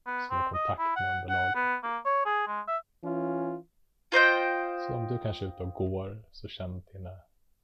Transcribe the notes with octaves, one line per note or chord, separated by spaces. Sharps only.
B3
C4
D#5
E4
F#5
F#5
B3
A#3
C#5
G#4
G#3
E5
E3 C#4 F4
F4 C5 D#5 G5